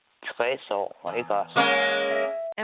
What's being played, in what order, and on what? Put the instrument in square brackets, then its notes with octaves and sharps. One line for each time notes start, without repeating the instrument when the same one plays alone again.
[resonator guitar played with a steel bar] E2
[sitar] G#3 A#3 C#4
[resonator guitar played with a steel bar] E5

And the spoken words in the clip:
60 år, ikke også? Er